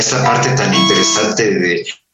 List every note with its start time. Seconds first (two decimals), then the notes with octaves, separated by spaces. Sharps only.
0.23 F5 F#5 B5
0.72 E4 C#6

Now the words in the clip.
esta parte tan interesante de